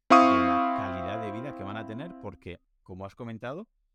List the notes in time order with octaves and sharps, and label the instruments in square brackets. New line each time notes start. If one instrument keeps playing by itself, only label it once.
[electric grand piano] C4 E4 F5 C#6 D#6 D#7